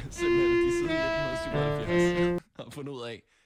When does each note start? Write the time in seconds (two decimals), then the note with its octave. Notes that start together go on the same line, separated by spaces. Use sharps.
0.17 F4
0.88 E4
1.52 D3
1.87 F3